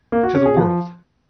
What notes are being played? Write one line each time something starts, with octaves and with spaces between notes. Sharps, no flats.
A#3
F#4
C#4
G#4
F3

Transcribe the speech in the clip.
to the world.